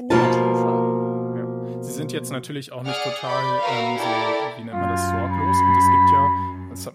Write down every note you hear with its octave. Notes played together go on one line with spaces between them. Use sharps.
B2 F3 A#3 A#4 B4 A5
G#4 D5 F#5 F6
D5 B5 G6
F#4 A#4 B4 E5 F5
E4 G4 A4 A#4 D5
F#2 F4
B5